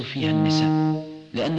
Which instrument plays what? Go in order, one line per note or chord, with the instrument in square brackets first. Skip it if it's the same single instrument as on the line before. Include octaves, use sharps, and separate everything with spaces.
[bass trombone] D#3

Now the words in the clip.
فيها النساء لأن